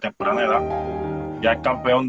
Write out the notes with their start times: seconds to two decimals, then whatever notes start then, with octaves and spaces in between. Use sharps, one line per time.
0.20 G3 D#5 G5
0.37 G3 D#5 G5
0.53 D#2 D#5 G5
0.70 D#2 F5 G#5
0.87 G3
1.04 D#3
1.20 D#3
1.37 D#2
1.54 D#3
1.71 D#5 G5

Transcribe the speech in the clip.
temprana edad. Ya es campeón